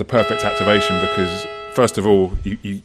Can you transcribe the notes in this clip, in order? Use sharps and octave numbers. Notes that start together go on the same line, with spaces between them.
G#4 E5